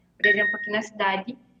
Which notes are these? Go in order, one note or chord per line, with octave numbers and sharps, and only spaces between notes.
A#6